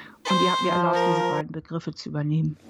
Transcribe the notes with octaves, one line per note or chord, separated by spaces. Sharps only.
C5
F3
A#4